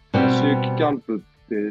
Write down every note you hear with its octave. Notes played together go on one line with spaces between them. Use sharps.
B2 G3 C4 G4